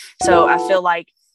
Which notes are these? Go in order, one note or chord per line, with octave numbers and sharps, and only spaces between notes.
E4 F4 A4 B4 F#5